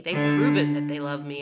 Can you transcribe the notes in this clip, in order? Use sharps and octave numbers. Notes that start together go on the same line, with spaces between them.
D3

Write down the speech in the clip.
They've proven that they love me.